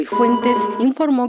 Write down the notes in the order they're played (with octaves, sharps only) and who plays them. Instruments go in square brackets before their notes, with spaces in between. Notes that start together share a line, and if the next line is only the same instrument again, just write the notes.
[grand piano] G#3 [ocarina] B5
[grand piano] A#3
[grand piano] A#3 [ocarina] B5
[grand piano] G#3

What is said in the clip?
y Fuentes, informó